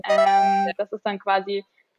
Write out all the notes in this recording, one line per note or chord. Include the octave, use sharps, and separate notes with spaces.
D#5
E5
G5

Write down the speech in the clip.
Ähm, das ist dann quasi,